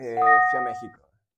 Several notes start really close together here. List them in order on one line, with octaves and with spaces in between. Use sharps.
F#5 D#6 A#6